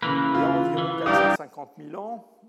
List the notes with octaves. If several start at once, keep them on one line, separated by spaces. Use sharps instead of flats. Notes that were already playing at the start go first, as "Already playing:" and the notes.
C#3 E3 A#3 B4
F4
E3
G3 D4 G4 F5 A#5 D#6